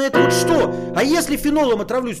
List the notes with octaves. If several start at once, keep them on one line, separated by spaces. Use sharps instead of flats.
B2 F3 B4 D#5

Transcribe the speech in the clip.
это вот что? А если фенолом отравлюсь,